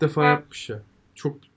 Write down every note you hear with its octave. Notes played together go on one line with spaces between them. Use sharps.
B3